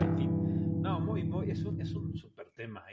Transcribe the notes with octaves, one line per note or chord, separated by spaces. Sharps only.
D#1 G2 E3